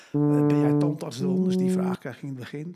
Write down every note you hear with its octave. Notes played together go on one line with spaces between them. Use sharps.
D3
F#3